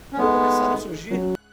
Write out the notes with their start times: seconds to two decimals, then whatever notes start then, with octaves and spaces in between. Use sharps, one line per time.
0.12 C#4
0.17 G#3 A3 B3 D#4 G#4 D#5
1.11 F#3 C#4 F#4